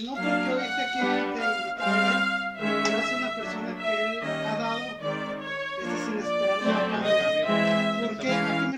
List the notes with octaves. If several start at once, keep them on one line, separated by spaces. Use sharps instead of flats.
F#3 A#3 D4 F5
F#5
G3 B3 D4
F5
G3 C4 F5
D#3 G#3 C#4 E5
F#3 A#3 D4
E5
D#3 G3 A#3 C#4 D#5
D#5
D#3 G#3 C4 D5
C#5
F3 A#3 D4
D5
F#3 A3 C4
D#5
E3 G#3 C4 E5
E3 G#3 C#4 F5